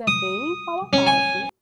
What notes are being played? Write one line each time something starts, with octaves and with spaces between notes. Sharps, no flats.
D#6
C#4
G#5